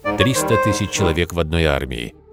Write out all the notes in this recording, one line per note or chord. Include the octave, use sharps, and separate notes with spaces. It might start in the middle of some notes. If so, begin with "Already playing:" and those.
G#2 D5
C#5
D#3 G3 C5
C5
G#2
D#3 G3